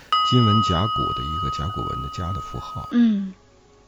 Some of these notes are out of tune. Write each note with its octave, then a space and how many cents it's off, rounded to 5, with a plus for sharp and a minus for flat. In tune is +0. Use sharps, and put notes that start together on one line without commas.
D#6 +20